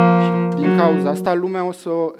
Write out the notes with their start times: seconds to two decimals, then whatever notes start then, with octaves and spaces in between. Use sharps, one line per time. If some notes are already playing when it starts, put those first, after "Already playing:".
Already playing: F3 A#3
0.62 F#3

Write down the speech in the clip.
Și din cauza asta lumea o să,